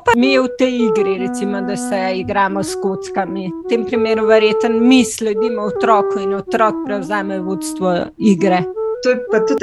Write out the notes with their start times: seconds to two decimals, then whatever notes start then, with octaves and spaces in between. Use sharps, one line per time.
0.21 G4
0.40 B4
0.59 B4
0.79 A4
0.98 G4
1.16 B3
2.49 D#4
2.68 F#4
2.87 G4
3.06 F#4
3.24 E4
3.44 E4
3.63 F#4
3.91 A4
5.34 A4
5.48 B4
5.62 B4
5.76 G4
6.47 F#4
6.66 E4
6.85 C4
7.05 D#4
8.18 E4
8.37 E4
8.57 F#4
8.75 A4
8.94 B4
9.13 B4
9.28 G4
9.32 A4